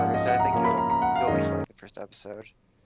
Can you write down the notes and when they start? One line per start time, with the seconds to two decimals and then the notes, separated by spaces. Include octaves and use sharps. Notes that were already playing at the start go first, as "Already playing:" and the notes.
Already playing: G#2 F3 A#3 C#4 F#5
0.14 D#5
0.28 F#5
0.40 A#5
0.52 C#3 F3 A#3 C#4 A#5
0.65 B5
0.77 A#5
0.90 A#5
1.02 F#5
1.15 F5
1.27 F#2 D#3 G#3 C#4 D#5